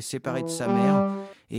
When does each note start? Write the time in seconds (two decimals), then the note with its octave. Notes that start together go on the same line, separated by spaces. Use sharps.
0.25 E3
0.65 G3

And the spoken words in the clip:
séparée de sa mère. Et